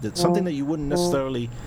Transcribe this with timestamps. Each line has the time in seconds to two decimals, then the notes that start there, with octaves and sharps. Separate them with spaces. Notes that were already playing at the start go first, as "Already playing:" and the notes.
0.18 F3
0.90 F3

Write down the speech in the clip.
That's something that you wouldn't necessarily